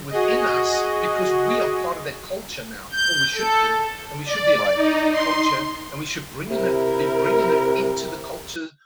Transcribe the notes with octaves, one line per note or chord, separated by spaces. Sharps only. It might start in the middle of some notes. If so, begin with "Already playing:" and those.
F#4 G#4 D#5
G6
A4
D5
D#4
C6
C3 E4 A#4